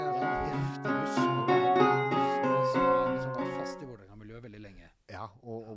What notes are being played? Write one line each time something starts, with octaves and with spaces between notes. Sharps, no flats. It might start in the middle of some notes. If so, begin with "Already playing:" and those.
Already playing: F#4
G#3 C#4
C#3
G#3 C#4
C3 F4
F#3 C#4 F#4
F#4
C3 G#4
F#3 C#4 G#4
C3 C5
F#3 C#4 C5
C3
F#3 C#4